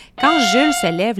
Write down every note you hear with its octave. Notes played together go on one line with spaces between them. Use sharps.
F5 F#5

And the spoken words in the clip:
Quand Jules se lève